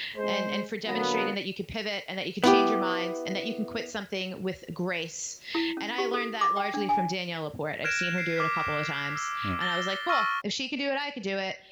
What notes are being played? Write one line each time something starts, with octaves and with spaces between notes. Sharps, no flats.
G#3 C5
D3 F#3 A#3 B3
B3 E4 G4
E4
C#4
G4
A4
D6
G5
D4
G#5
F6 F#6 G#6 A#6 D7 E7
C7 D7
D6 F6 B6
E6
A6 A#6 G7
C#6 E6 F6 A#6 D#7